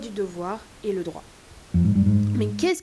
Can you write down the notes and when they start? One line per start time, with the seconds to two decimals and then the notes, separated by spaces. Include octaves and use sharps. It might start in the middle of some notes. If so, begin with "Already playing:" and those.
1.74 F2
1.85 G#2
1.95 G2
2.06 G#2